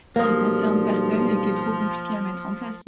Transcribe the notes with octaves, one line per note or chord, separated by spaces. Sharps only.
B1 G2 F3 A#3 F5 D#6